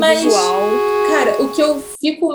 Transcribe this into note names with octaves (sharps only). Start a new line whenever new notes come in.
F#4 G#4